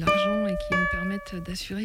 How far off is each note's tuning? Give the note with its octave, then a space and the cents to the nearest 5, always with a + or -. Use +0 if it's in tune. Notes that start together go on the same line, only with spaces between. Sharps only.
D5 +30
D5 -45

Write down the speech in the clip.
l'argent et qui nous permettent d'assurer